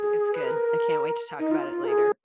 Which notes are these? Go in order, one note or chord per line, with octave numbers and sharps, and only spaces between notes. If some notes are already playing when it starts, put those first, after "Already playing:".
Already playing: G#4
B4
A#4
D#4
F4
A#4
G#4